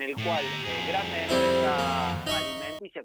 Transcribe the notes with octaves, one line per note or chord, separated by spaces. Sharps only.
A2
G4 A#5
F2 G#4
G3 C4 E4
A#3
D#4 E5 C#6